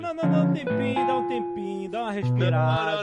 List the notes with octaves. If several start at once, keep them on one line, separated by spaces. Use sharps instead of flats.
D3 F3 C#4
A2 B4
F4 G#5
B2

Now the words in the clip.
não, não, dá um tempinho, dá um tempinho, dá uma respirada.